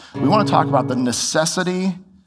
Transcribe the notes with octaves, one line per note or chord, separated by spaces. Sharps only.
A#2 C#3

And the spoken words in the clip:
we want to talk about the necessity